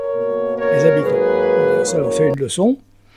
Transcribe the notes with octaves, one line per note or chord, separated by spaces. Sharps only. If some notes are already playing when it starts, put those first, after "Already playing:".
Already playing: A#4 C#5
B2 A#3
A#4 C#5
G#2 F#3 A#3 G#4 B4
E2 C#3 F#3 A#3 A#4 C#5